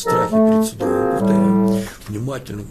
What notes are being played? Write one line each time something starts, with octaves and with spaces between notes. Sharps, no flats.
D#2 G#2 F3 A4 A#4 A#5
A3
F3 A#3 C4 F#4 G#4
A2 G3